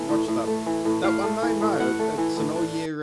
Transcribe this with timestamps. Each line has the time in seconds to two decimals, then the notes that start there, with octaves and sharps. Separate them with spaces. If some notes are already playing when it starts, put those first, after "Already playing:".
Already playing: E3 A3
0.09 A2
0.28 A2
0.47 A3
0.66 E3
0.85 A2
1.04 A2 F5
1.23 A3
1.42 E3
1.61 A2
1.80 A2 F#5
1.99 A3
2.18 E3
2.37 A2
2.56 D4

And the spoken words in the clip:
watch that. That one though, no, it, it's an all year